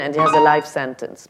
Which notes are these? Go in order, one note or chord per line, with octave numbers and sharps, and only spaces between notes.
C#6
D#6
A#5